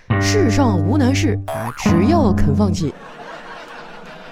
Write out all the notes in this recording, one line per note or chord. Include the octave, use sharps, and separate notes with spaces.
G2
F#2 G#3